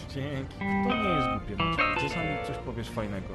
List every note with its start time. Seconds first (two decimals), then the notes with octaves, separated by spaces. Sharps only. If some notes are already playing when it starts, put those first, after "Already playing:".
0.61 G3
0.90 C4 D#5 F#5
1.60 E3
1.78 D4 C5 C#5 D#5 E6
1.96 F4 B4 A5
2.11 A4 B4 C#5 D5 F5